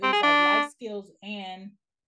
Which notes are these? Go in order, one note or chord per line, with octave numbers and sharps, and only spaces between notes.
C4
G#4
D4